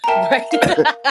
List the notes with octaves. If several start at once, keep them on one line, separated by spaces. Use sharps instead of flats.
A#5
A#4 E5 G5 A5
A#4 F5